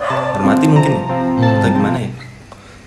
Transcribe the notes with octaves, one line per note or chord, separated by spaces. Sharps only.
C3 A5
F3 C4
C3 A#5
F3 C4
C3 A5
F3 C4